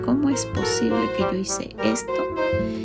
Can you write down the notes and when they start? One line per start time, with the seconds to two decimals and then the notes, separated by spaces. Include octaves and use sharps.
0.31 A#4 C5
0.61 A4 A#4
0.90 A#3 C5
1.20 G3
1.49 G3
1.78 G3 A#4
2.08 C5
2.37 D#4 C5